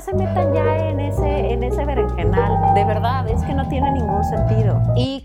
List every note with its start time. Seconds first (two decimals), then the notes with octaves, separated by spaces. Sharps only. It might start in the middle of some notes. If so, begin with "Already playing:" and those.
0.12 G1 G2 G3 D#5
0.25 E5
0.38 C#5
0.52 B4
0.65 A#4
1.17 B1 B2 G#3 G4
1.70 G#4
1.97 G#4
2.23 G1 G2 E3 G3 G#4
2.37 A#4
2.50 G5
2.63 G5
3.29 E1 D#2 C#3 G3
3.82 G#5
4.09 G5
4.35 A#1 G#2 E3 E5
4.88 D#5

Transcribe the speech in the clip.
se metan ya en ese, en ese berenjenal. De verdad, es que no tiene ningún sentido. Y